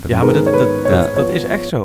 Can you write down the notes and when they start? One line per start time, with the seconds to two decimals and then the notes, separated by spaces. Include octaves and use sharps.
0.22 G#2 D#3 G#3 B3 A#4
0.46 C#5
0.54 B4
0.85 C#5
1.16 F3 B3 C#5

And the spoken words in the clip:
Dat Ja, moet- maar dat, dat, dat, Ja. dat is echt zo.